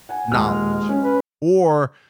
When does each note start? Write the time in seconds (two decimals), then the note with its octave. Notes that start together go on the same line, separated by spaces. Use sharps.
0.09 F#5 G#5
0.31 D#1 G#3 F6
0.89 C#4
1.04 B4